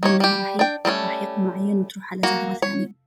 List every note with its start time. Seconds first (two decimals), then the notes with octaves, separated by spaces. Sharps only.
0.03 D#3 A#3 C#5
0.20 G3 G4
0.59 D4 G5
0.85 G3 A3 C4 C#4
2.23 A#3 F#4
2.62 C#5